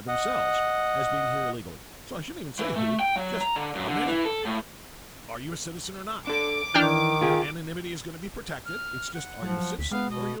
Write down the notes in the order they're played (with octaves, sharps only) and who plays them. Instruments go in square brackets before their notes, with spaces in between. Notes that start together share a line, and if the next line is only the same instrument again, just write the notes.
[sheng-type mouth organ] D#5 F#5
[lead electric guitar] E3
A3
G5
F#3
A#5
D3
F#2
D3
E3
A4
A2
[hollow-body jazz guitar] D4 A4 [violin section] D6
[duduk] D#3 [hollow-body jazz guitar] E3 [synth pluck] D4 G5 F6
[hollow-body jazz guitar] F4 G#4
[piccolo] F6
F#5
[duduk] F3 [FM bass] F#3
[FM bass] D2 [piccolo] B6
[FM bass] G#3 [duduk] B3 [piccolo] F5
[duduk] B2 [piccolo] D#5